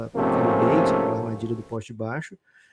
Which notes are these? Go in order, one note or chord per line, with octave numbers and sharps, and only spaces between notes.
G#2 C3 F3 A3 A#3 C#4